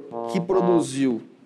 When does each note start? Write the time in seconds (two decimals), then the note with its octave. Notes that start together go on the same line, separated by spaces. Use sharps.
0.12 A#2
0.51 A#2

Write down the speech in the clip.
que produziu